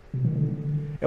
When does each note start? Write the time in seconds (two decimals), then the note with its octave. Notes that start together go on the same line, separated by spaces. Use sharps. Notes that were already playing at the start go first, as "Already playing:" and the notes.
0.14 B2
0.25 D#3
0.35 D3